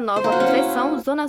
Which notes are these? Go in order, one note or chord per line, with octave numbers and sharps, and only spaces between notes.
C5
A#3
F#4
C#4
E4